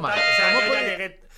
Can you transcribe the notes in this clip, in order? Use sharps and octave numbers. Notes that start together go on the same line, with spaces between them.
D#5 F5